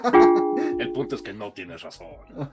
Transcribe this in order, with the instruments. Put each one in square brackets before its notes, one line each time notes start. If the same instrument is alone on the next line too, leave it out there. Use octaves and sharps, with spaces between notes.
[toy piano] D4 F4 G#4 G5